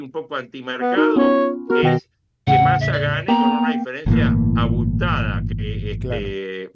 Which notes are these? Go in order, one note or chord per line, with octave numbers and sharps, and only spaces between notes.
B3
D#4 F#4 A#4
B3 C#4 F4 C#5
B3 F#4 A#4
B2 D#3 G5 A#6
E2 A2 C#3 F#5
E5
D5
A#3 B3 G5 A#5
G1 A2 E3 A#3